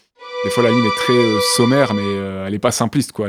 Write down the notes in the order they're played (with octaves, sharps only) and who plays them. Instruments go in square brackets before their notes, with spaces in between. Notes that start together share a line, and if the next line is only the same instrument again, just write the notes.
[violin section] B4 D6